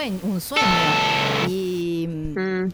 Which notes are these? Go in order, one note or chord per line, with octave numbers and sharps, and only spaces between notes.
C#2 A4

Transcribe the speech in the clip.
un sueño. Y, mm.